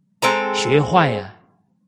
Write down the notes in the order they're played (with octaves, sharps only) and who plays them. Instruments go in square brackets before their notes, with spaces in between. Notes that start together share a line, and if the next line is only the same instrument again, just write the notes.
[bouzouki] G#3 C4 A4 A#5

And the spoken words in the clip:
学坏啊